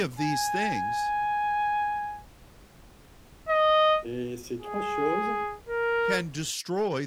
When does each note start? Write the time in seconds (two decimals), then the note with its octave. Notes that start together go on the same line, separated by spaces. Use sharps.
0.19 G#5
0.74 G#5
3.49 D#5
4.59 G#4
5.69 A#4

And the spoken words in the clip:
of these things et ces trois choses can destroy